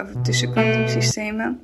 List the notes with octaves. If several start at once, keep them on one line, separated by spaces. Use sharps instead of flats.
B2
B2 A3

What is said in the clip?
over tussen kwantumsystemen.